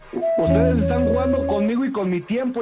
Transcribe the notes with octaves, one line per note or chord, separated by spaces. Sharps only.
E5
E2 E3 C#4
C#5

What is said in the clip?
Ustedes están jugando conmigo y con mi tiempo.